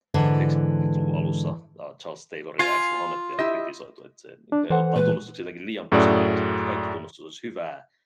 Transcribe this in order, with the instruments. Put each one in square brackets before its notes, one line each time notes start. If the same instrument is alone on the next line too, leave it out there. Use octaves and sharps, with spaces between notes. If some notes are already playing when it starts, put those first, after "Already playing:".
[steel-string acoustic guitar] G#2 D3 E3
[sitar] F4 [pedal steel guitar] F5 G#5 C6
[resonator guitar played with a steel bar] E4 G4 E5 [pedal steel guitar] D#5
[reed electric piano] D4
[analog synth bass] E3 [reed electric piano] A4 C5 F#5
[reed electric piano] A#2 G#3 [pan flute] B4
[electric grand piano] F#2 A2 F#4 G#4 A4 D5